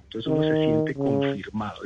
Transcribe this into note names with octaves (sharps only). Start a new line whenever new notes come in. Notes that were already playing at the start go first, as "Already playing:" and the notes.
D#3
C#3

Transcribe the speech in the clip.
Entonces uno se siente confirmado.